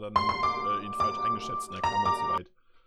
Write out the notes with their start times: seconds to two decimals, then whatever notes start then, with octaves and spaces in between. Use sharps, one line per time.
0.16 C6
0.29 C6
0.43 D6
1.00 D6
1.84 A#5
2.06 D6